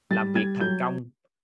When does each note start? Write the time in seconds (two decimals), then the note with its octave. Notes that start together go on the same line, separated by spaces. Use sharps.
0.11 G3 A6
0.35 G3 G#6
0.61 F#3 G6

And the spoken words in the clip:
Làm việc thành công